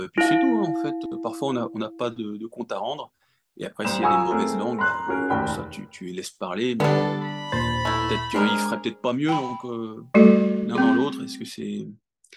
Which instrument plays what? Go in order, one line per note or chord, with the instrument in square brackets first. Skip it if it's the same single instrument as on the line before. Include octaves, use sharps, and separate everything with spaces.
[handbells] E4 F5
[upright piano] C2 C5 E7
F4 G#5 A#5 C#6 D#6 E6
A3 C4 G#4 A#4
A#5 C6 F#6
C#4 F#4 G#4 A#4
F1 D#2 A#4 G5 B5
[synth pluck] D3 G3 [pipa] B3 D4 [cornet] A4
[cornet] B5
[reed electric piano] D#2 A#2 A6 [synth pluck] C5
[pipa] A3 E4
[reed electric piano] G#3 [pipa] C4 D4 A#4 [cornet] G#4
[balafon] G5 B5
G3 A3 F#4 A4
C4 G#4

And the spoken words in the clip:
c'est tout, hein, en fait. Parfois, on n'a pas de, compte à rendre. Et après, s'il y a des mauvaises langues, bah, ça, tu, les laisses parler, mais peut-être qu'il ferait peut-être pas mieux, donc l'un dans l'autre, est-ce que c'est